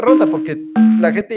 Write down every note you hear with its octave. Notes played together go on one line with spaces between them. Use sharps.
D#4
A3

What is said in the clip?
ronda, porque la gente